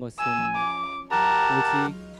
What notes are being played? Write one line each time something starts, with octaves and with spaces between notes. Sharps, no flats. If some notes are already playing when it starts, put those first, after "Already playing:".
G#5 E6
D6
G4 A#4 F#5 A5 A#5